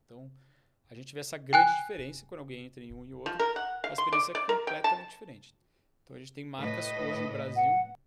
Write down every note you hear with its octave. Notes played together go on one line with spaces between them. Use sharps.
G5 G#5 F#6
F3
A#4
F#5
F5
C6
D5
D5
A#4
G5
A5
A2 B4 D#5
F#5